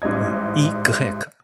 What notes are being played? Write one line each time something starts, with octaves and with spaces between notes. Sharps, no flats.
A1 G#2 G3 D#5 G#6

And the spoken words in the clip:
嗯 e g h e k